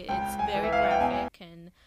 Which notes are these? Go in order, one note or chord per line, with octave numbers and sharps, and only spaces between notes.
C#2 G5
G#5
E3
E5
F5
F#5
G5
E2 G#5